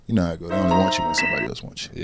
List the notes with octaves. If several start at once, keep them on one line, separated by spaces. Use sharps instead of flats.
D#4 C5 E5
A#5
B6 E7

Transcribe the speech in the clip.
You know how it go. They only want you when somebody else wants you.